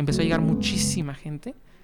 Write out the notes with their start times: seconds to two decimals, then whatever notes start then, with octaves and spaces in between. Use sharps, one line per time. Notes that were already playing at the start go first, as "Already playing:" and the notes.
Already playing: C#3
0.11 C#2 F#3 A3
0.31 C#2 A3 C#4
0.52 F#2 G#3 B3
0.73 C#3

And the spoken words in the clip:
empezó a llegar muchísima gente.